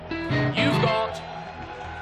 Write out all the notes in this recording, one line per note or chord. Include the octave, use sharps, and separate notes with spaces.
E4
A2 C3 D4 G#4 D#5
A#2 F3 D4 A4 E5
C3 D#3 G#3 F#4 G#4 A5
A4 C5 F5